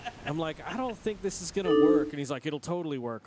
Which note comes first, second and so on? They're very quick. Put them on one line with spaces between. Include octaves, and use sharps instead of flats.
A4 D#4 D4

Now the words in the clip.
I'm like, I don't think this is gonna work. And he's like, It'll totally work.